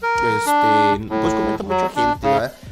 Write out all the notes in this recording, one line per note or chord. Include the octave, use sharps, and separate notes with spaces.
A#4
D4
A2
F#3
D4
C#3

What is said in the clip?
este, pues comenta mucha gente, ¿verdad?